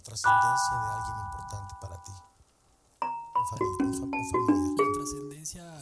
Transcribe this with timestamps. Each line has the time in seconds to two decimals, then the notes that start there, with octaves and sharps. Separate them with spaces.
0.24 G5 G#5 B5 D6 F#6
3.02 A#5
3.35 B5
3.61 F#4
3.80 C#4
4.13 A5
4.34 F#4
4.48 D4
4.79 G#4